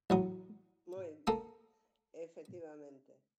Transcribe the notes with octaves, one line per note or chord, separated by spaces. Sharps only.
A1 F#3 D#6
A#3 A4 D#6